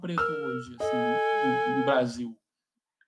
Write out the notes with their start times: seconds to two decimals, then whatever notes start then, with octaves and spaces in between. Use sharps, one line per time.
0.18 A#4 E6 F6
0.80 A4 D#5 G#5